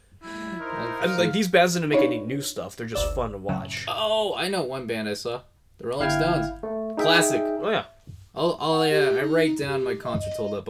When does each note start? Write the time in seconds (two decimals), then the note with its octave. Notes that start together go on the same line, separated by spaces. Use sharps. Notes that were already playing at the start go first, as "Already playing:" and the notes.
0.23 E4
0.59 D#4 A#4 C5
0.99 F5
1.92 D4 D#4 F4 B4 C#5
2.94 G1 D2 D5 E6
3.49 F#2 A2 C#3 F#3
6.00 G1 E4 F5 G5 F6 G#6
6.63 A3
6.97 D#4 G#4 E5 G5
8.71 F#5
8.90 G4
9.22 D#4
9.67 G4
10.03 D#5
10.19 D#5